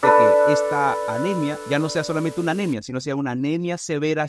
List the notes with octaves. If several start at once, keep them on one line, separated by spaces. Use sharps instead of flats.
D4 A4 B4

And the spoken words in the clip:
de que esta anemia ya no sea solamente una anemia, sino sea una anemia severa